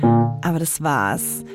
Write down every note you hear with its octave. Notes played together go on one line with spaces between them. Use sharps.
A#2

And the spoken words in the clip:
Aber das war's.